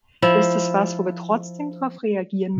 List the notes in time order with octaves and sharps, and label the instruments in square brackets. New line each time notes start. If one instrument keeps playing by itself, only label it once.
[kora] F3 E4